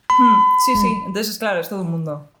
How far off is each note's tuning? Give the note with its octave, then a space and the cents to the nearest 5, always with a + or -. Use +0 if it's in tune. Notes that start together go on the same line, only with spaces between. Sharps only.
B5 +35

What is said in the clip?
Hmm, sí, sí, entonces claro, es todo un mundo.